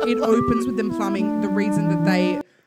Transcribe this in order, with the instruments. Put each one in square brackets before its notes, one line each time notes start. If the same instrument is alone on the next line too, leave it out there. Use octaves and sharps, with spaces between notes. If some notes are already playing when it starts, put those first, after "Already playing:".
Already playing: [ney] A4
[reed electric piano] B3
[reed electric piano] B3 [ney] G4
[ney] F#4
[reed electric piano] B3
[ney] E4
[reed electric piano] A3 [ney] D4
[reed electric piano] G3
E3
E3
F#3